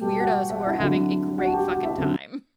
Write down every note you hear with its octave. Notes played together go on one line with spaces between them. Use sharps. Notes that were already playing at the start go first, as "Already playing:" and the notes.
Already playing: B2 G3 B3 G4 A4 G5 A5
F#4 F#5
E5
F#5
E4 E5
D3 F#3 C4 E4 E5
F#4 F#5
A5
G4 G5
F#4 F#5
E4 E5
D3 F#3 C4